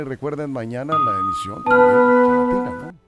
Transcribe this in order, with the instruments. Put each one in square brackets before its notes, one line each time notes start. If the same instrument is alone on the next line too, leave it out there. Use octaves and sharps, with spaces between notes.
[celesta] D#6
[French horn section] B3 [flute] B4 [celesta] A5 F6